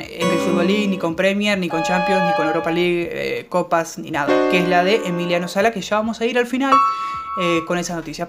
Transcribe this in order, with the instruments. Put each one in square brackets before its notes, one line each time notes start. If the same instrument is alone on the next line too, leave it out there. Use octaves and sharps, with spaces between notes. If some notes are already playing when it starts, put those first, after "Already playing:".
[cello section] G#2 G3 C#4 [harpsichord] B4 C#5
[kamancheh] D5 G#5
[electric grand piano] D4 F#4 C5 D#5
C#6 E6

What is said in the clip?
English Football League, ni con Premier, ni con Champions, ni con Europa League, eh, Copas, ni nada. Que es la de Emiliano Sala, que ya vamos a ir al final eh, con esa noticia.